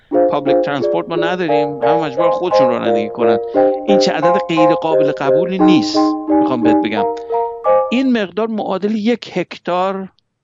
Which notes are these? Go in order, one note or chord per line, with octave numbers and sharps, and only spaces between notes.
D4 F4 G#4 C5 F5
D4 F4 G#4 C5 F5
F4 G#4 D5
F4 G#4 D5
A#4 D5 F5 G#5
A#4 D5 F5 G#5
C5 D#5 G#5 C6
C5 D#5 G#5 C6
F4 A#4 D5 F5
F4 A#4 D5 F5
D4 G4 C5 D#5 G5
D4 G4 C5 D#5 G5
C5 F5 G#5 C6
C5 F5 G#5 C6
G4 C5 D#5
G4 C5 D#5
D#4 G#4 D#5 G5 C6
D#4 G#4 D#5 G5 C6
D#4 G4 D5 G#5
D#4 G4 D5 G#5
A#4 F5 A#5
A#4 F5 A#5
C5 D#5 G#5 D6